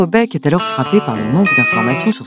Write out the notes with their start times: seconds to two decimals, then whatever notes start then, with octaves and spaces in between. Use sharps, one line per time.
0.60 A3
0.86 D3
1.16 D#2
1.46 D#5
1.72 F#3
1.90 E3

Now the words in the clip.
Obeck est alors frappé par le manque d'informations sur